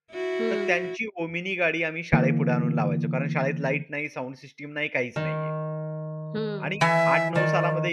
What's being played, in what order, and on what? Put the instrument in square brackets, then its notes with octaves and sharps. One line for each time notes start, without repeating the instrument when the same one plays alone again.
[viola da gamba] E4 F#4
[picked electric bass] D3 E3 A#3
[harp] D#3
[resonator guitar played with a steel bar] E3 G#5 [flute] E5
[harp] D#3 [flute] D5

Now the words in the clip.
तर त्यांची ओमिनी गाडी आम्ही शाळेपुढे आणून लावायचो. कारण शाळेत लाइट नाही, साऊंड सिस्टीम नाही, काहीच नाहीये. आणि आठ नऊ सालामध्ये